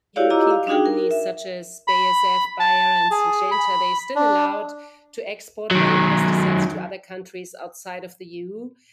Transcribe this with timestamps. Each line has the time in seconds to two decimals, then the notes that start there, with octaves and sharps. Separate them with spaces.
0.16 E4 F#4 G4 C#5 D5 F5
0.30 F4 G4 D#5 A#5 D6 E6
0.51 F5
0.67 D4 D#4 F#4 G#4 G5
0.86 A#4
1.11 E5
1.88 B5
2.60 A5
3.11 G#4
3.51 B5
4.16 D4
5.71 D#3 F#3